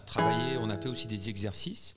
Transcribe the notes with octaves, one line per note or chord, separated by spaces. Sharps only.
E3 G#4